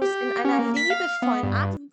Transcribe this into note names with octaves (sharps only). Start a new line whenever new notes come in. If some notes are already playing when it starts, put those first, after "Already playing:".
G4
C#4
A#3
B6
F5
B3
G2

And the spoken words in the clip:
es in einer liebevollen Art und